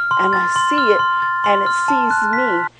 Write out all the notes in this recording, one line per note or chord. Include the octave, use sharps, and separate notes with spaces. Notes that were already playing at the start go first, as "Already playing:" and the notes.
Already playing: F6
C6
A6
C6
F6
C6
A6
C6
F6
A5
F#6
B6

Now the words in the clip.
and I see it, and it sees me.